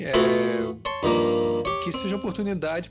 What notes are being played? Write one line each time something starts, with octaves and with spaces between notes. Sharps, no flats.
A3 F4 F#4 G#4 A4 B4
C#5 A5 C6
G2 D#3 F3 A#3
G4 C#5
C4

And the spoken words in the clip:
é, que seja oportunidade